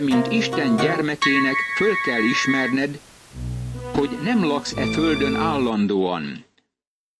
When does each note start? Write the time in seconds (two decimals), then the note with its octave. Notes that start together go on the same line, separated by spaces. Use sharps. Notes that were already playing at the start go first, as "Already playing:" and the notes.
0.11 C3 A#3
0.52 E4 F#4
0.78 D#3 F#4 G4 C#5
1.22 C#6 G#6 A#6 B6 C#7
3.34 B1
3.74 B3
4.71 A1 A3 D6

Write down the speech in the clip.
mint Isten gyermekének föl kell ismerned, hogy nem laksz e földön állandóan.